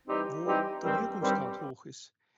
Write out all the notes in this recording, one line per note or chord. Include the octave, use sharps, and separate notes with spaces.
E3 G3 C4 D#4 G4
E3 G3 C4 D#4 G4
G2 D#3 G3 C4
G2 D#3 G3 C4